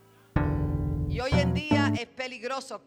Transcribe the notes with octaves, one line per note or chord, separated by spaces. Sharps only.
F#1 B1 E2 D3
E2 B2 F3 F#3
G#2 A3 D4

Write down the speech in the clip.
Y hoy en día es peligroso.